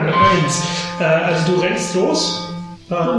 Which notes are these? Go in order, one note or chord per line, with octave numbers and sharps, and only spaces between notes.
F3 C6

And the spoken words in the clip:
eine Eins. Äh, also du rennst los. Äh,